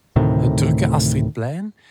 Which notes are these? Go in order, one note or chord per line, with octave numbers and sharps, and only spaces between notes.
D2 A2 C3 D#3